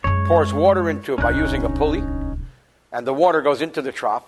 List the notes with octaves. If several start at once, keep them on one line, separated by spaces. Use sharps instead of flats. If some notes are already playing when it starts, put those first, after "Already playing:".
F#2 G#3 C#5
D1 C2 C#4 D#4 F#6